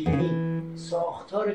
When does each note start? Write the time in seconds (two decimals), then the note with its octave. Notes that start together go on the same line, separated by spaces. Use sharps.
0.06 E2
0.13 C#3
0.19 E3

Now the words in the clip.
یعنی ساختار